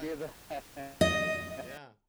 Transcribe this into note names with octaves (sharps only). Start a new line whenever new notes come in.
D#5